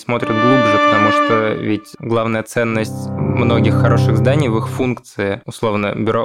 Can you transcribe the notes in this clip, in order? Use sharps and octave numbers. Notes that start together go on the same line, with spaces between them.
D4 D5
G2 C3